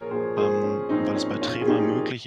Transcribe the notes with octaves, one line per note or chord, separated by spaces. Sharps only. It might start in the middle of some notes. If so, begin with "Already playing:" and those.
Already playing: A#2 F3 F4 G#4 A#4 C#5
A#2 F3 G#4 C5
G#4 C5
C#4
A#2 F3 C4 D#4
C#4
C#4 F4
G#4
A#2 F3 D#4 G4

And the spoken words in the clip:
ähm, weil es bei Trema möglich